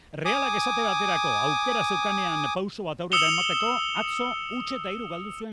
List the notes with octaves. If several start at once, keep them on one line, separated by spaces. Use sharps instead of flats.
G#5 D6 D#6
D#6 E6 C#7 E7 F7 G7